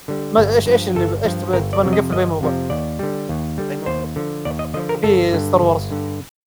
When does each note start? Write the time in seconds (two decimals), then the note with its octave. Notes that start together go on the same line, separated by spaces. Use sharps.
0.08 D3 G3
0.38 G1
0.66 G2 F3
0.95 G1 A4
1.25 G2 F3
1.53 G1 A#4
1.73 D5
1.83 F2 C3 F3
1.93 D#5
2.12 G1 D#5
2.41 F2 C3 F3
2.70 D#2 D5
2.99 D3 G3
3.29 D#2
3.58 D3 G3
3.86 D#2 C5
4.16 D3 F3
4.45 D#2 D5
4.59 D#5
4.74 D3 F3 D#5
4.89 A#4
5.04 G1 A4
5.33 G2 D3
5.61 G1
5.91 G2 D3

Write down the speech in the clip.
ما إيش إيش اللي إيش تبغى تبغى نقفل بأي موضوع أي موضوع؟ في Star Wars